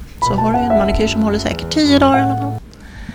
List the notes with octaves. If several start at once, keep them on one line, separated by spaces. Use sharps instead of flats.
B2 B5
A5
F#2 F#5
E5
E2
F#2
A2 F#5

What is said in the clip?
Så har du en manikyr som håller säkert tio dagar i alla fall